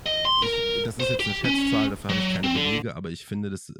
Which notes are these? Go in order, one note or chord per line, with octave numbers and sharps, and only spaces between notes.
D#5
C6
A#4
C5
G4
C#4
F#3
C4
D3